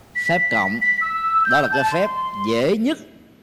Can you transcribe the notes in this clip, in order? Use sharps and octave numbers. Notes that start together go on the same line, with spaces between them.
B6
B6
E6
G6
A5
C6